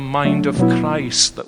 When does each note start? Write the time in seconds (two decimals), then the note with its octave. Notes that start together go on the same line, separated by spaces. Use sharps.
0.25 F#3 A3 D4
0.58 B2 F#3 B3 E4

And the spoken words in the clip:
mind of Christ, that